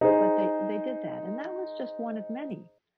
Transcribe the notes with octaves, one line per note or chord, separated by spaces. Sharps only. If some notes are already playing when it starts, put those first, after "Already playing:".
D#4 G#4 C5